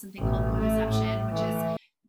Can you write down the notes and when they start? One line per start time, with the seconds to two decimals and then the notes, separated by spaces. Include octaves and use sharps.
0.18 A1 B2
0.56 A3
0.89 A2
1.32 E3 A3